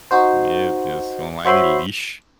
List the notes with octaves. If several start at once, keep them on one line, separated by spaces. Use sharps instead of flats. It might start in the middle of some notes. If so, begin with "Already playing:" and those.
D#4 F#4 C5
F#4 C5 C#5 E5 B5 C6